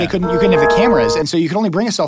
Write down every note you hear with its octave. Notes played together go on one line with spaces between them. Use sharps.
A3 A#3
G#3 G#4